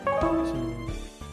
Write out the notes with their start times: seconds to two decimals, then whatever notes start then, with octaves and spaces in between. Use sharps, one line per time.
0.07 C#5
0.12 G#5
0.18 D#5
0.23 E4